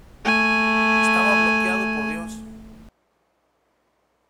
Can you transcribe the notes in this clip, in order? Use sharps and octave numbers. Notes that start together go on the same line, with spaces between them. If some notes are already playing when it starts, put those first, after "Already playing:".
A3 G#5